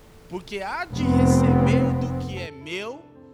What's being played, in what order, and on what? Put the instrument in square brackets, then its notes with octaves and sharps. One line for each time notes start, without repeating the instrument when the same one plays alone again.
[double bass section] F1 B3 C4